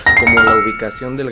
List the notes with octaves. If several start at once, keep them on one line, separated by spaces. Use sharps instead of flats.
A#6
C7
C#7
F6
E6